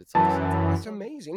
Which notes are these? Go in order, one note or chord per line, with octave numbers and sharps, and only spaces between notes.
F#2 E3 A5